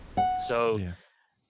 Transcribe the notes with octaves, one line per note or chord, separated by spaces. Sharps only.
F#5